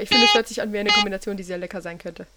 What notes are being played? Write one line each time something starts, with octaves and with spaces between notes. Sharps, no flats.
G#4
G#4